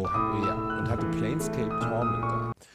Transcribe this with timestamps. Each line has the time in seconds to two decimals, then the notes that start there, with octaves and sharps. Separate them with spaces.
0.05 D6
0.14 A2 D#6
0.43 E6
0.57 A2
0.70 F#6
0.98 E3
1.40 A3
1.71 D#6
1.81 A#2 E6
2.02 D#6
2.23 A#2 C#6